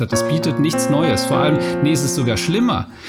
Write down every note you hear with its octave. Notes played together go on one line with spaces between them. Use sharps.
A#2 C#5
A#2
C4
C4
F3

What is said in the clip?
hat, es bietet nichts Neues. Vor allem, nee, es ist sogar schlimmer.